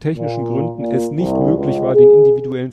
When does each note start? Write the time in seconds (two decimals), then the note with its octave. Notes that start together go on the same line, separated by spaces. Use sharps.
0.16 A#2
0.77 A#2
1.18 C2
1.57 C#2
1.92 G#4